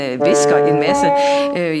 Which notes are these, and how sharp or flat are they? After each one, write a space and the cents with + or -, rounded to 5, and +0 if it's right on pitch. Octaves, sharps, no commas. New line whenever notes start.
D3 -20
C#4 +35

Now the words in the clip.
øh, visker en masse. Øh,